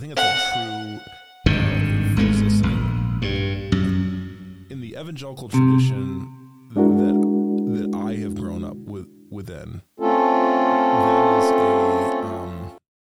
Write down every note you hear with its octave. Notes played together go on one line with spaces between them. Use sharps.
F#5
G#1 G2 D3 D#3
G#1 G#3 A3 B3
A#1
G2
F#2
C3
G#3 D4 E4 F#4 A#4
A3 C4 C#4 F4 A4